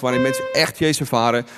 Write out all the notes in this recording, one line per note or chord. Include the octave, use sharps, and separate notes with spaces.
C5